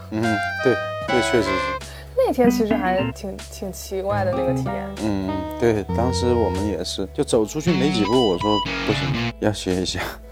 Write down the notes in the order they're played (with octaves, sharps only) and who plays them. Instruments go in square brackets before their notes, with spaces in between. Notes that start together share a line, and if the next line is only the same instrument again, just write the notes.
[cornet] F5 [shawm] G5
[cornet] D#5
[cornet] E4 [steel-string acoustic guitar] C#5 E5 G5 [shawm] F#5
[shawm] D4 [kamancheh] C5
[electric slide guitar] G3 B3
A3 B3 D4 F5 G5
F#3 B3 F4 F#4
A#2 A#3 C4 A4 A#5
[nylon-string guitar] G#2
[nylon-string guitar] C4 G#4 [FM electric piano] D6
[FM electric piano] C3
[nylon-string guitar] G3 [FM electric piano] D5 F5 A#5
[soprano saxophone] D#4
[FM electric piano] F2 [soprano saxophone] A#4
[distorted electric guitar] F#3
B5
B5
A#3 C#4
C#3 D4
A#2